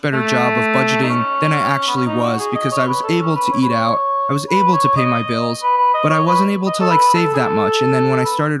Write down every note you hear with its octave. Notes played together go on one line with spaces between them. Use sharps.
A3
D#4
C#4
B3
C#4
D#4
F#4
G#4
D#5
C#5
B4
A4
C#4
B4
C#5
B4
C#5
B4
C#5
D#5
B4
B4
D#5
C#5
B4
D#5
A4
B4
A4
G#4
A4
B4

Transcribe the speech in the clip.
better job of budgeting than I actually was because I was able to eat out. I was able to pay my bills but I wasn't able to like save that much. And then when I started